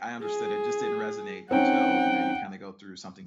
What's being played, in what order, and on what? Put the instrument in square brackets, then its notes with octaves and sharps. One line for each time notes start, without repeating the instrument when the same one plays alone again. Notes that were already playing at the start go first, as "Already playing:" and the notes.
[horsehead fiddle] G#4
[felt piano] C4 C#4 D#4 [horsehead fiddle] F#5 G5